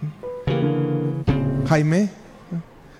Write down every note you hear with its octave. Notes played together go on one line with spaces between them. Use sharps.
B4
C#3 E3 A#3 G4 B4
D3 A#3
D1 A#2 C#3 C4